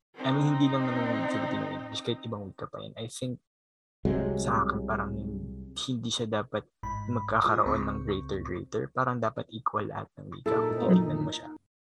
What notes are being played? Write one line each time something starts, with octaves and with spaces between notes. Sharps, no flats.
C4 D#4
C2 C3 F#3 G#3
A1 G#2 B5
A3 F4 G#4
C#2 C4 C#6
A#2 D#4 E4 A4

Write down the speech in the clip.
I mean, hindi lang naman Filipino English, kahit ibang wika pa yan, I think sa akin parang hindi, hindi siya dapat magkakaroon ng greater greater, parang dapat equal lahat ng wika kung titignan mo siya.